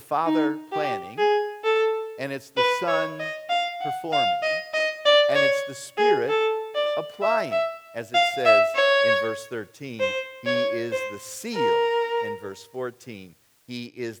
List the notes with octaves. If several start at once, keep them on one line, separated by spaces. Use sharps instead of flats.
D#4
G4
G#4
A4
B4
C#5
D#5
F5
F#5
F5
D#5
D#5
D5
C#5
G#4
A4
D5
E5
E5
F5
E5
C#5
C5
C#5
C5
A#4